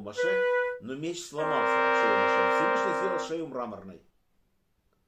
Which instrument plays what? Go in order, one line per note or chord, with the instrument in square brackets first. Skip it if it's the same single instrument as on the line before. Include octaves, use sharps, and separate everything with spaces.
[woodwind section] B4
[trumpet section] C4 A#4 C5 D5